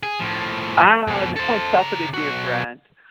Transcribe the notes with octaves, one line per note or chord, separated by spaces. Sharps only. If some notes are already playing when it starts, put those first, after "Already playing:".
G#4
A2 F3
F2 B2
A4 C5
C#3 A#5
B1 F#4